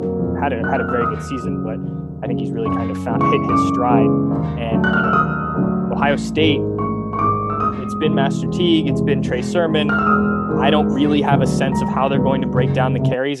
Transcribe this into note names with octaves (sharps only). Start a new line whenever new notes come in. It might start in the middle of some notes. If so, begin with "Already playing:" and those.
Already playing: F2 D3 F#3 A#3
F2
D3 F#3 A#3 F#6
F6
E6
D#2 D#6
C#3 F#3
D#2
C#3 F#3
F#2 C#6
C#3 E3 G#3 B3
C#6
F#2 D6
C#3 E3 G#3 B3
D#2
D3 F#3 A3
F#6
F6
E6
D#2 D#6
D3 F#3 A3
A1
G#2 D#3
A1 C#6
C#6
G#2 D#3 D6
E6
E1 D#6
E2 C3 E3 G#3
E1
E2 C3 E3 G#3
E1
D#2 D#3 G#3
F6
E6
E1 D#6
D#2 D#3 G#3
E1
D2 D3 F#3 B3
E1 A#5
D2 D3 F#3 B3
F#1
C3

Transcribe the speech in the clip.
had a had a very good season, but I think he's really kind of hit his stride. And you know, Ohio State, it's been Master Teague, it's been Trey Sermon I don't really have a sense of how they're going to break down the carries,